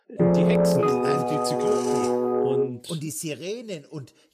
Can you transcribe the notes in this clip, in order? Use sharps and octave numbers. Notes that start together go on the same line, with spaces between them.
F3 A3 C4 G#4 D5
B2 D#6